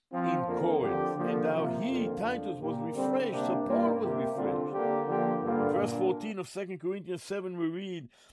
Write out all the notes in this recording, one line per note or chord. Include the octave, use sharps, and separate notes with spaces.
F3 C4 F4
F2 D3 A#3
D3 F3 C4 G4
D3 F3 A#3
C3 F3 A#3 F4
F2 D3 A#3 F4
F2 F3 D4 F4
A#2 A#3 G4
D3 G3 C4
C3 A#3 D4 G4
G2 G3 A#3 F4
C3 A#3 G4
D3 G3 C4 F4
D3 A#3 D4 G4
D3 F3 A#3 G4
G2 D3 A#3 F4
A#2 A#3 D4